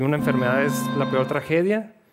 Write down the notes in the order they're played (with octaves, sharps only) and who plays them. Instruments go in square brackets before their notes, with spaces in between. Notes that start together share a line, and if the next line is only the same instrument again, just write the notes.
[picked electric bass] C#3 A3 B3 [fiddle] C5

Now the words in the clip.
una enfermedad es la peor tragedia,